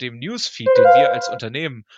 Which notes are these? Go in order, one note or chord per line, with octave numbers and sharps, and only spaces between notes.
C5
B4
F5